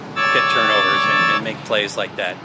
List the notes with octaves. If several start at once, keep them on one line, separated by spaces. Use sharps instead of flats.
C#5 D5 E6 A6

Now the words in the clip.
get turnovers and, and make plays like that.